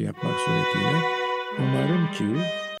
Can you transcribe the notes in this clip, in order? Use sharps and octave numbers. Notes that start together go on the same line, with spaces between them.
F#4 B4
G3 G#3
D#5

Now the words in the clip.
yapmak suretiyle umarım ki